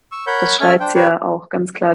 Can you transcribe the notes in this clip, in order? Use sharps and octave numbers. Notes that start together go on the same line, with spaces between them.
C#6 E6
A#4 C#5 F#5 B5 G6
C#4 A4 C#5 E5 G#5 F6
D4 C5 G5
G4 A#4 B4 C#5 D5